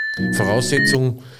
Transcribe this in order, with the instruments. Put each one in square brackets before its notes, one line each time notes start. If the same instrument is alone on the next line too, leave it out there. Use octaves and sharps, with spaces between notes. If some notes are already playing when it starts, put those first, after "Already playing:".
Already playing: [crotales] A6
[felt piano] B1 A#2 F#3 A#3
[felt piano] C#3 E3 G#3 [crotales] A#6